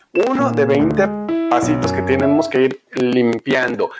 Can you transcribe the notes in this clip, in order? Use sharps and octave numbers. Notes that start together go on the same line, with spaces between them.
E7
A#2
D2
G#3
E4
B1
F#2
E5